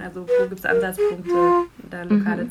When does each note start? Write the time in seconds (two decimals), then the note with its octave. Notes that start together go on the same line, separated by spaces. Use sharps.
0.29 B4
0.70 A#4
0.98 G#4
1.26 F4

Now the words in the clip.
Also wo gibt es Ansatzpunkte, da lokale mhm.